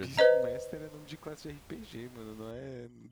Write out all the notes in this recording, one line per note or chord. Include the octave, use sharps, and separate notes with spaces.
B4 C5 D#5 A#5